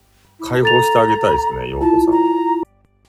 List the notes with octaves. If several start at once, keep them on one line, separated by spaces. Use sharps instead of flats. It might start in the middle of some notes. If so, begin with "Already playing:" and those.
E4
A4 A#5 A6 F7
E4 F4 A5
A#5